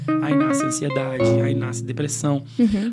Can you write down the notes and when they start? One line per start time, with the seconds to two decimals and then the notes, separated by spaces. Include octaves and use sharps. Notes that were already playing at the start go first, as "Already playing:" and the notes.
Already playing: C3 D#3
0.08 D#4
0.31 C#4
0.40 D#4
0.50 C#4
0.60 D#4
0.90 C5
1.20 A#2 G#3 C4 F4 C#5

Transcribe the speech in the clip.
aí nasce ansiedade, aí nasce depressão. Uhum.